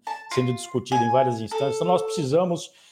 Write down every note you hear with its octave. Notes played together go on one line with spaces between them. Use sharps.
A5
F4
G#5
A4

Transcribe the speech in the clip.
sendo discutido em várias instâncias. Então, nós precisamos